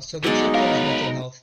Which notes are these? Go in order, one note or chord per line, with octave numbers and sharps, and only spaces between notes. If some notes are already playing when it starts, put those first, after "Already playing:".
D3 F#3 G#3 B3 D#4 D5
A#4 B4 C#5 D#5 F5